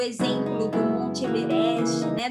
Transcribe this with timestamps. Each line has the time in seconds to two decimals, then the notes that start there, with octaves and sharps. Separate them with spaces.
0.19 F#2 C#3 G#3 B3 D#4
0.46 D#4
0.73 F#2 C#3 G#3 B3 E4
1.24 C#3 E3 A#3 F#4
1.50 E4
1.76 C#3 E3 A#3
2.02 D#4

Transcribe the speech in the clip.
exemplo do Monte Everest, né?